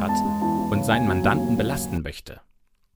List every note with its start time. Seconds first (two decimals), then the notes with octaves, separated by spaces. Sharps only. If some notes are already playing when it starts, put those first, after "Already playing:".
Already playing: G#3
0.08 E2 A5
0.25 G#3
0.41 E3 A5
0.58 E3
0.75 C#3
0.91 D#2 G#5
1.07 F#3
1.24 D#2
1.41 D#2
1.57 D#2